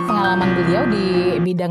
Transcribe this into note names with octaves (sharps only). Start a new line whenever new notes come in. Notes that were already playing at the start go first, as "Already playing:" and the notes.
Already playing: F3 C#6
D#6
A#2
G6
C2
F3
C2
A#2